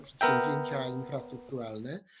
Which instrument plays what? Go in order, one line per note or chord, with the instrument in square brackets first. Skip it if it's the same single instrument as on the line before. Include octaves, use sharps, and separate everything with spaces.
[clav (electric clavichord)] B3 A#4 E5 G5